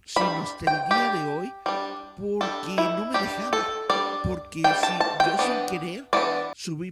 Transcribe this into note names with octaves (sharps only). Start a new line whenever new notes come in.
G3 D4 B5
G5
G3 D4 G4
G3 D4
G3 D4 A4
E4
G3 D4 G4
A4
G3 D4 D5
G3 D4 G5
A5
A5
G5
E3 B3 D4
E3 B3 D4 D5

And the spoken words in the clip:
sino hasta el día de hoy porque no me dejaba. Porque si yo sin querer subí